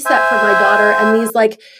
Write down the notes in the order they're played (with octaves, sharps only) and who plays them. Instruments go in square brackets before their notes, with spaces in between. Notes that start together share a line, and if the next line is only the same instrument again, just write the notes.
[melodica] C5 E5 G#5